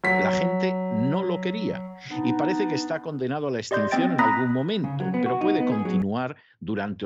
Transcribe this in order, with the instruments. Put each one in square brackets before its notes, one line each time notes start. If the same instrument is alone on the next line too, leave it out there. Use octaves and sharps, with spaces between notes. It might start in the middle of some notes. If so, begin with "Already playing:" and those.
[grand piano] F#3 B6
[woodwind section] B3 D4 D#4
[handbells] G4 D5 D#5 C6 G6
B3 C4 D#5 G5 A6 D7
A#5 B5 D#6 F#6 A#6 B6
[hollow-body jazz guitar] C#3
F#3
B3
F#4
D#4
B3
G#4
F#3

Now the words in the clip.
La gente no lo quería y parece que está condenado a la extinción en algún momento, pero puede continuar durante